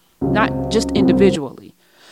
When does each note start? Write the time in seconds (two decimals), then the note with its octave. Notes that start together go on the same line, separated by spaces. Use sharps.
0.21 C#2 C#3 F#3 C4
0.95 C2 C3 F#3 C4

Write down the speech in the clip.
not just individually.